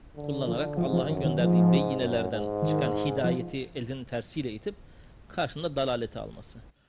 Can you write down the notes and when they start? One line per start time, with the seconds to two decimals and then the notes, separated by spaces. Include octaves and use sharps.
0.16 D3
0.47 F3
0.77 G#2 F3
0.93 F3
1.08 F#2 D#3
1.24 D#3
1.39 G#2 F3
2.01 F#2
2.32 G#2
2.62 D#3
3.24 F3